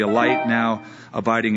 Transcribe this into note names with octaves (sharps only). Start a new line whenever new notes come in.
E5
D#5
D#4
G5